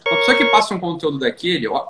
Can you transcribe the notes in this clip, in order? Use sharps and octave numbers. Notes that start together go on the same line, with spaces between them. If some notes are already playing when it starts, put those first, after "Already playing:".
A#4 C#5 C#6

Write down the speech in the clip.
uma pessoa que passa um conteúdo daquele,